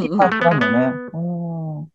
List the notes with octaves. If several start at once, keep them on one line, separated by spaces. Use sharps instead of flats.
G#3
A3
B3
G#3
B3